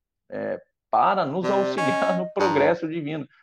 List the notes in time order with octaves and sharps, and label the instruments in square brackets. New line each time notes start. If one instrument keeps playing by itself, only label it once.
[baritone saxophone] C3 [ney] D5
[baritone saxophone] C#4 [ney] D#5
[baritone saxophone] G2 [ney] A#5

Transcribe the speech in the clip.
é, para nos auxiliar no progresso divino.